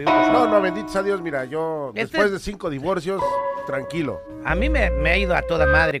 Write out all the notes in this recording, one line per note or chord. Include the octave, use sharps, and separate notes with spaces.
D#4 E4 F#4
C#5 B5
D#4
A#1 C5
D2 C5 D#6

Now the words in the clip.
ha ido casado? No, no, bendito sea Dios, mira, yo Este- después de cinco divorcios, tranquilo. A mí me, me ha ido a toda madre